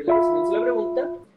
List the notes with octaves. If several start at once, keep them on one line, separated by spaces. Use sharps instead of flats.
F4 E5 B5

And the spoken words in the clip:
de la persona que se la pregunta,